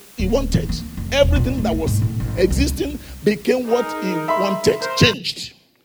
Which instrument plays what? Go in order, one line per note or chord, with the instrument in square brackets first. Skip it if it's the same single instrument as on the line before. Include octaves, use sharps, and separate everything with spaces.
[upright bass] D1
E3
A#3
F1
D#1
A#2
A3
D2
G#2
A2
A1
C2
[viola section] D#4 G#4 A#4
[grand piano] E5 B5 C6
[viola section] A#4 C5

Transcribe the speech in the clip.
he wanted. Everything that was existing became what he wanted, changed.